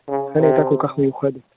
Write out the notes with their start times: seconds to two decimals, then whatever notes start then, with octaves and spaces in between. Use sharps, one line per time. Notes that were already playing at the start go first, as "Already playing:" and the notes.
0.09 C#3
0.39 C3